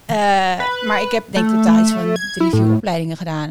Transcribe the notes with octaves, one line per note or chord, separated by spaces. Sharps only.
B4
A3
A3
G#6
E4
A2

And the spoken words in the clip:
Eh, maar ik heb denk ik totaal iets van drie, vier opleidingen gedaan.